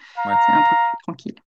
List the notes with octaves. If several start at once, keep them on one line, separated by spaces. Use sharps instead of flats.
F5 A#5